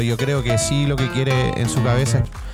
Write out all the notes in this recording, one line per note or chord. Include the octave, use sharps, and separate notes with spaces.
B4
E4
F3
C4
D#2
A2
A#2